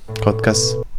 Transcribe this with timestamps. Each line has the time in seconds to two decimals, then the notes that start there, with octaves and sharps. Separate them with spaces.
0.08 A2
0.42 B2